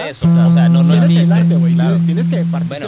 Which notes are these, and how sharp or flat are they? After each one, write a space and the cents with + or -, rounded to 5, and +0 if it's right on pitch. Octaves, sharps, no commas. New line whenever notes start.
E3 +45